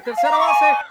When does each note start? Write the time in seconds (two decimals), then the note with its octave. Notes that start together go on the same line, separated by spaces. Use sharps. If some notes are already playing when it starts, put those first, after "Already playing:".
0.17 F5
0.25 A#5
0.32 D6
0.40 C#6
0.47 G#5